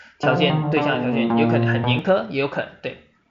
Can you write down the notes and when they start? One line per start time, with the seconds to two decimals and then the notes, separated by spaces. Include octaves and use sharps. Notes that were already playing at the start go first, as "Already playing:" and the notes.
0.23 D3
0.36 F3
0.50 D#3
0.63 D3
0.77 D3
0.94 B2
1.12 A#2
1.30 A#2
1.84 B2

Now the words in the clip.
条件对象的条件有可能很严苛，也有可能，对